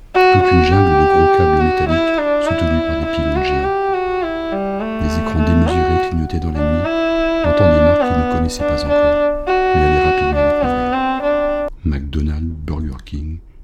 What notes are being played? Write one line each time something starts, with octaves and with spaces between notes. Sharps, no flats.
F#4
F#4
G4
F#4
E4
D4
E4
E4
F#4
G4
F#4
E4
G3
A3
A3
F#4
D4
E4
D4
B3
D4
D4
F#4
D4
B3
C4
D4